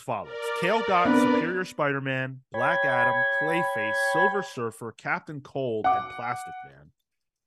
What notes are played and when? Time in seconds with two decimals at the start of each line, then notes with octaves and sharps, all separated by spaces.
0.21 A#4 D5
1.05 B3 C4 D4 B4
2.54 C#5 G5 B5 G#6
5.84 F#5 D6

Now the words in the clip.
follows: Kale got Superior Spider-Man, Black Adam, Clayface, Silver Surfer, Captain Cold, and Plastic Man.